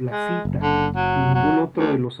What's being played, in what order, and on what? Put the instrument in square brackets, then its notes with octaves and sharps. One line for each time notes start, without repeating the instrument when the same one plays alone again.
[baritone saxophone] G#3
[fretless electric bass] F#1
[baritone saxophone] D3
F#3
F#3
D2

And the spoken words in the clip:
la cita, ningún otro de los